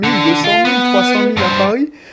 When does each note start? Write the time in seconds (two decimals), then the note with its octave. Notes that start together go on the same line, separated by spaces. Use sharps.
0.03 D3
0.44 F4
0.65 B3
1.37 G2 C5